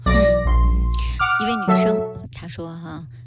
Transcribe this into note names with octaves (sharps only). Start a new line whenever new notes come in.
B1 D5 A#6
A#1 C6
F#5 D6 F6
F#3 A4 E5